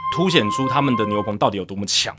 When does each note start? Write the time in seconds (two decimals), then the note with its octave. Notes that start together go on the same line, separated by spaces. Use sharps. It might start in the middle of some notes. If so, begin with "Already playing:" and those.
Already playing: C6
0.10 G4
0.25 B5
0.32 D#4 C6
0.55 C5
0.76 D#4
0.98 C5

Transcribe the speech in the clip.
凸显出他们的牛棚到底有多么强。